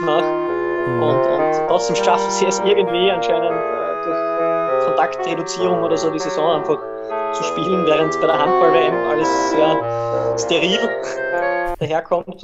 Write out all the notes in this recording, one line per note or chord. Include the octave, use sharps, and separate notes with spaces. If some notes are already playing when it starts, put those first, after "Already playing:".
Already playing: F4
D#3
E2
E2
C3
D#3
A#2 A#4
G3
A#2
A#2
A#3
A#2
A3 G#4
E3
E3
E3
C3
C3
F#4
F#3 G4
A2
F#3
F#3
A2
A2
A3 G#4
E2
E2
E2 G4
C3
F#4
C3
A#2 F4
C2 E4
A#2 E4
A#2
C2
A#2
C3 A#4
C#2
C5
F3
C#5